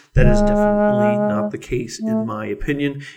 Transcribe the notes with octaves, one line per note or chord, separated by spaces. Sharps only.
G#3
A3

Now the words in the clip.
That is definitely not the case, in my opinion.